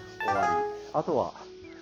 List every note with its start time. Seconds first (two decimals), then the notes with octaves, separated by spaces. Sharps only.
0.20 A5
0.28 G4
0.35 F5
0.43 G#4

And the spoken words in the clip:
終わり。あとは、